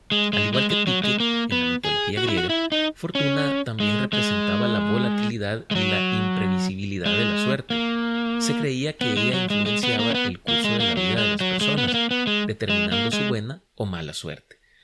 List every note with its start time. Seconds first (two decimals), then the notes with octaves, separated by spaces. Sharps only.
0.12 G#3
0.33 G#3
0.54 G#3
0.70 G#3
0.87 F#3
1.04 G#3
1.20 A#3
1.52 B3
1.85 G#4
2.17 F#4
2.27 E4
2.37 F#4
2.49 E4
2.72 D#4
3.15 C#4
3.80 G#3
4.13 G#3
5.71 G#3
5.75 F#3
7.06 G#3
7.70 A#3
9.01 B3
9.17 G#3
9.33 F#3
9.50 G#3
9.66 G#3
9.83 B3
9.99 A#3
10.10 C#4
10.14 B3
10.48 A#3
10.64 G#3
10.80 A#3
10.97 F#3
11.18 G#3
11.41 F#3
11.61 G#3
11.78 B3
11.88 B3
11.94 A#3
12.11 B3
12.27 G#3
12.70 G#3
12.92 A#3
13.13 G#3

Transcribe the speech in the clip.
Al igual que Tique, en la mitología griega, Fortuna también representaba la volatilidad y la imprevisibilidad de la suerte. Se creía que ella influenciaba el curso de la vida de las personas, determinando su buena o mala suerte.